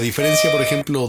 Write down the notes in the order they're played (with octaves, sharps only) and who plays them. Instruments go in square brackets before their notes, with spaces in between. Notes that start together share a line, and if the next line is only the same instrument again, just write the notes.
[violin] D#5 D6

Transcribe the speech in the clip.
diferencia, por ejemplo,